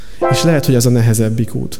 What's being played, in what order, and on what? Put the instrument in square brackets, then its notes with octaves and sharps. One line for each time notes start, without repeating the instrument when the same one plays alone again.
[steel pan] F4 C5 E5 G5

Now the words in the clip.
És lehet, hogy az a nehezebbik út.